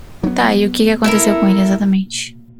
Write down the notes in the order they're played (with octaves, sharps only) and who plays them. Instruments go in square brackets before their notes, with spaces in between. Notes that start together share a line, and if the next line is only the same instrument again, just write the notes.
[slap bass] F#3 B3
[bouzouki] E4 A4 A#4